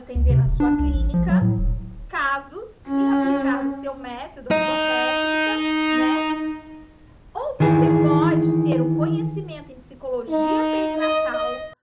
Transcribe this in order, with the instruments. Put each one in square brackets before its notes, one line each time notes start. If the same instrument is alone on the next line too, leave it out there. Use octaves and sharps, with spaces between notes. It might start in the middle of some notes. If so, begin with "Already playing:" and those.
[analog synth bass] C#2
C3
D#1
D4
C2
A1
F3
F#3
A2
D#1
[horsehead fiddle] C#4
[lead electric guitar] D#4 D#5
[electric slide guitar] D#3 E3 G#4
[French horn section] D#4
D#5
D#5